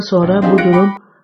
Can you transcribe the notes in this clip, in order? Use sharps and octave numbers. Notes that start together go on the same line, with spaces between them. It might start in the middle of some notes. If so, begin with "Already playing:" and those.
A#1
C4 D4 D#4 F4 G4 G#4
G3 F4 F#6 A#6 C#7 D7
G5 B5 D6 C#7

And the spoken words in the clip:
sonra bu durum